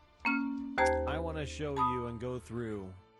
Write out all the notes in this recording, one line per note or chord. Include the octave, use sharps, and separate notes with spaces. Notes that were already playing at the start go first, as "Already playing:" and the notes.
A#3 C#4 F6
D#2 G4 C5 A5 A#5 G#6
A5 B5 D#6